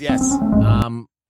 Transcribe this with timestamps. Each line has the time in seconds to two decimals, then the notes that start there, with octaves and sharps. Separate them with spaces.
0.09 C4
0.21 C4
0.31 C#4
0.42 A3
0.52 A1 G#2 G#3